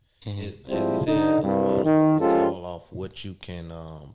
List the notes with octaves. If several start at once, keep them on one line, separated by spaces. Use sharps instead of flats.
F3 G3 G#3 C4 E4
D3 D#4
C2 G2
D#3
F3 G#3 C#4 F4 G4 A4